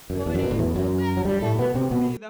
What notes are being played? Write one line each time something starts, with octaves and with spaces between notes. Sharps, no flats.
F#2
E2
F#2
B1 B2
A1 A2
E2 E3
F#2 F#3
F#3
G2 G3
A2 A3
B2 B3
C3 C4
B2 B3